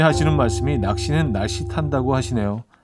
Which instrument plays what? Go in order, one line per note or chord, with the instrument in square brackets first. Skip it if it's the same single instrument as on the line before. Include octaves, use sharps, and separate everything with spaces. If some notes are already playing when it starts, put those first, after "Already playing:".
[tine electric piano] D2 G2 F4 G5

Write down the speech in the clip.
하시는 말씀이 낚시는 날씨 탄다고 하시네요.